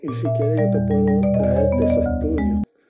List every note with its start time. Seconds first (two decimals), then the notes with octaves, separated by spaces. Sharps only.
0.08 A#2
0.25 A#2 E5
0.42 A#2
0.57 G3 D5
0.74 E2
0.91 G3
1.08 G3
1.23 B2 D5
1.34 D#5
1.40 E2 D5
1.51 C5
1.56 E2 C#5
1.72 B3
1.82 D#5
1.89 D2 D5
2.06 D2
2.23 D2
2.38 G#3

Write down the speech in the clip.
Y si quieres yo te puedo traerte esos estudios.